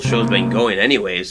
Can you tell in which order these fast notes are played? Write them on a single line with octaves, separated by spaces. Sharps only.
C3 G3 A3 A#3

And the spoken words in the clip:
show's been going, anyways.